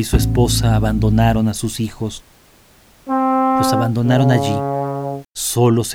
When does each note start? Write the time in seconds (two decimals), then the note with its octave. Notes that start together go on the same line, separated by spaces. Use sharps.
0.13 A1 B3
3.08 C4
4.06 C#3